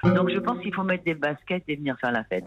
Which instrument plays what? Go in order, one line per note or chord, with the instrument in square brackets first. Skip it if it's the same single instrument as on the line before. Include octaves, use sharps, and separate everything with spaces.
[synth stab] A#2 F3 F#3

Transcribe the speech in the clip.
Donc, je pense qu'il faut mettre des baskets et venir faire la fête.